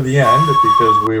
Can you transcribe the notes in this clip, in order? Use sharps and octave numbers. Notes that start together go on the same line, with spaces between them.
C#6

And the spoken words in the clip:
the end because we